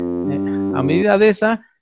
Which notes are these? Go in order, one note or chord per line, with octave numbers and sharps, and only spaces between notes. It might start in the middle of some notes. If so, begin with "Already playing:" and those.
Already playing: F2
G2
F#2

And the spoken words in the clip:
Eh, a medida de esa,